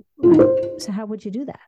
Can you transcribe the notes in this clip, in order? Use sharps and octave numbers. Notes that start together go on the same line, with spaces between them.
F4
D#4
C5